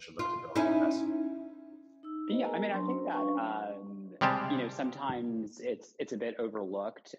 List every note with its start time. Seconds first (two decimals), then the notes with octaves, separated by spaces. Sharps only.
0.19 F4
0.56 C#4 D#4 E4
2.03 D#4 E6
2.28 A#3 B3 F#4 B4 C5 D#5
2.44 G#4 A#4 G#5 A#5
2.71 F#3 C#4 D4 C6
2.90 F#4 C5
3.11 C#4 D4 B4 F5 C#6
4.21 C3 G3 G#3 G4 A5